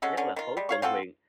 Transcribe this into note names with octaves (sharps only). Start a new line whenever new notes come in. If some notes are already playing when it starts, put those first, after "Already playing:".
G#3 C#4 F#4 A4
D3 C#4
D#3 F4
G3 G#3
C#5 F5 C#6
C4 F4 F#4 A4